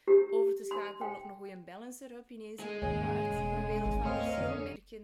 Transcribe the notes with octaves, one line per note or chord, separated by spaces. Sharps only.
G4
C6
G5
G#3 G#5
D#2 G#2 C#3 G#5
E1
G#1 D#4
D2 C4 C#4 A#4 D#5 F5
F2 D3